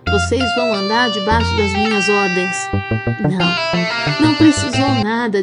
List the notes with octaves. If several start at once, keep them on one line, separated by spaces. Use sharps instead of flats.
F2 F5
F5
E5
D5
E2
F2 A#4
A4
G4
A4
G4
G2
A2
A#2
D3
F3 F4
E4
F3 A3
A#3
D3 D4
A#2
A2
G2
A2 C4
A2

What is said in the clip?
vocês vão andar debaixo das minhas ordens. Não, não precisou nada